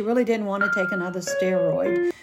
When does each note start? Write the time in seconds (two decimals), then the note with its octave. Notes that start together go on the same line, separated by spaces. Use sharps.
0.61 F6
1.27 C#5
1.86 F4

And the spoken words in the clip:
really didn't want to take another steroid